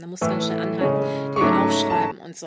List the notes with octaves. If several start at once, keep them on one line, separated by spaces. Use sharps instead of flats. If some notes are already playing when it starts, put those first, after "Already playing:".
A2 E3 A3
C#3 G#3 C#4
C#6
G#2 F#3 A3 C#4 D6
A5